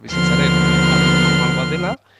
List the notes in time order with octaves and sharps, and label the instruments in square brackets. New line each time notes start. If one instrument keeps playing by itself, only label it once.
[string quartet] D#2 D3 F3 B3 C6 F6